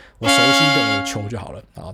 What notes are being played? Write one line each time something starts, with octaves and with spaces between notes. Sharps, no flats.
C#4 F5